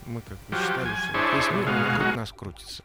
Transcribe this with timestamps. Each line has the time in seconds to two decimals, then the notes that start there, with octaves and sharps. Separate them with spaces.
0.52 F3 F#3 G4
0.85 G#5
1.14 D4 E4 G#4 C5 C#5
1.50 B2
1.67 B2 G#3 F#4 F5
2.00 F#3 G#3 D#4 F#4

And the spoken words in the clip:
Мы как бы считали, что вот весь мир, он вокруг нас крутится.